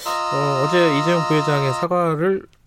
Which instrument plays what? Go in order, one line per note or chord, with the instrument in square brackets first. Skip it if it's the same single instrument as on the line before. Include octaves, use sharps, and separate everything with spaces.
[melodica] F4 D#5 A#5 E6